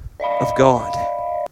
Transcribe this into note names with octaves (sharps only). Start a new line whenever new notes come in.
D5 D#5 F5 B5